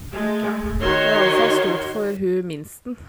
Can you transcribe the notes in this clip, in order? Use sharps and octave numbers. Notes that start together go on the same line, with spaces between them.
G#3 A3
D#3 F#4 C#5 C6